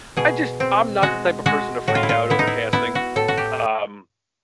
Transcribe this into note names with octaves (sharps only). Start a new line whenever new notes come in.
B2 G#4
C4
G#3 F#4
G#3 F#4
A2 F#4
F4
E4
F4
B3 E4
D#4
E4
B3 E4
F#4
A2 A4
F#4
G4